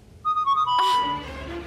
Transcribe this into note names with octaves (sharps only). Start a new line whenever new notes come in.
D#6
D#6
C#6
D#6
B5